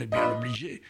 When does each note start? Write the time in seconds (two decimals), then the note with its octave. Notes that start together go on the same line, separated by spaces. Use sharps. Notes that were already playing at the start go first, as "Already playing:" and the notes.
0.12 G3 D4 F4 B4 D#5